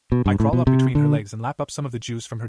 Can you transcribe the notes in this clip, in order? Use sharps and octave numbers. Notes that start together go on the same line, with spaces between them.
B2
G2
A2
B2
C3
D3